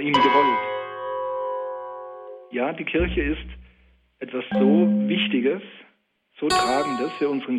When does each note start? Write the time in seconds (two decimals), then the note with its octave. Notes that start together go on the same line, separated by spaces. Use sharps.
0.14 F#4 G#4 C5 B5
3.00 B1
4.52 G#3 C5
6.50 F#4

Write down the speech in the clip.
ihm gewollt. Ja, die Kirche ist etwas so Wichtiges, so Tragendes für unseren